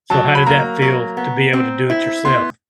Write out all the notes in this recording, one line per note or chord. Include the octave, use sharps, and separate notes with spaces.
F#3 A5
B5
A#3 A#5
F#3
B3
C4
E4
B3 C6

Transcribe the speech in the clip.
So how did that feel to be able to do it yourself?